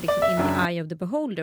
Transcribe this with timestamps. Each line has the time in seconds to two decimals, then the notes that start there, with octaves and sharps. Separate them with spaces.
0.08 D5
0.22 E5
0.37 F#1 F#2 F#3 D4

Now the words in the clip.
liksom in the eye of the beholder.